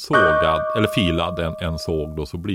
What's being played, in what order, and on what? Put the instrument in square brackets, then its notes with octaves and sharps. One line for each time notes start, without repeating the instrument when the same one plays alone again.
[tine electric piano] D#5 D6 [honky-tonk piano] C#6 F#6 G6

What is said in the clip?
sågad eller filad en, en såg då så blir